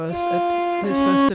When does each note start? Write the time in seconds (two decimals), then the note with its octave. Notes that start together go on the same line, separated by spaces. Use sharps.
0.12 F4
0.88 C#4